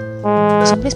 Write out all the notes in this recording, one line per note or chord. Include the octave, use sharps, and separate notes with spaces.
G#3